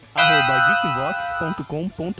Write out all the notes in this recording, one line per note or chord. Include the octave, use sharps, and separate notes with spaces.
F5 G5 B5 D#6 E6 F#6